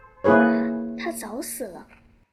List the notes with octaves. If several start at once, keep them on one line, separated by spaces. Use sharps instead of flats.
A#3 E4 G#4 B4 C#5